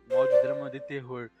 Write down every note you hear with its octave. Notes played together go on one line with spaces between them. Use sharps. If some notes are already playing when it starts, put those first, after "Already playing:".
C5
D5